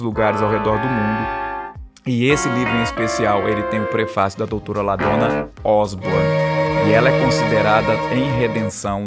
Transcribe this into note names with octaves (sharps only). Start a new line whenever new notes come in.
E4 G#4 A4 B4 C#5 D5
C#4 F4 G4 G#5 A5
F#3 C#4 F4
D#4 B4 F5
C#4 E4 F4 D5
C5
A#3
D2
D#3 A#4 C#5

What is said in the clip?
lugares ao redor do mundo. E esse livro em especial, ele tem o prefácio da doutora Ladona Osborne. E ela é considerada em redenção,